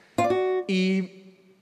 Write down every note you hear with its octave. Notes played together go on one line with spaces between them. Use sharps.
F4
D5
F#4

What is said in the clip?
Y,